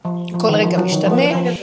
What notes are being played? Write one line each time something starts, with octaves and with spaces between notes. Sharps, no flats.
F3
F3
D#3
F3
F#3
D#3
F3
F3